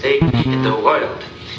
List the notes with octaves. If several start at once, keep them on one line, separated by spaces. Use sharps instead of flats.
E3
B2
A#2
D#3
C3